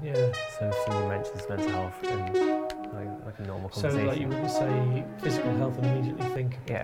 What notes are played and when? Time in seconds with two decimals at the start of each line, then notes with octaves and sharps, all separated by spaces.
0.14 B4
0.33 D#5
0.71 B4
0.90 G#4
1.58 D#4
1.66 F#4
2.03 F#4
2.34 F#4
2.41 D#4
3.93 C#4
4.30 D#4
4.43 F#4
4.55 D#4
4.68 G#3
5.23 F#4
5.30 D#4
5.37 C#4
5.44 B3
5.82 C#4
6.20 F#4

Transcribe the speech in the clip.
Yeah. So if somebody mentions mental health in like, like a normal conversation. So like you wouldn't say physical health and immediately think Yeah.